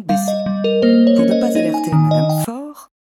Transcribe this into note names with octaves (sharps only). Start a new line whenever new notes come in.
G3 F5
D#5
G3
A#4
A#3 C5
C#5
C#4
D#5
D#4 D#5
G#5
D#3
D#5
G5